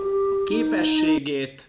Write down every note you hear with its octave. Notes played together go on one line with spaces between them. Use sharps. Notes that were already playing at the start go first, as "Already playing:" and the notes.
Already playing: G4
D#4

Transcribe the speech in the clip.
a képességét,